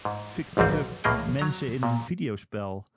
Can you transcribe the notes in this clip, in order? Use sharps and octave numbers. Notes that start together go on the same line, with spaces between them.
G#2
G#1 C#2 G#2 G3 C4
B1
C#2 A2 A#3 G#4 G5
F#3 A#5
A#2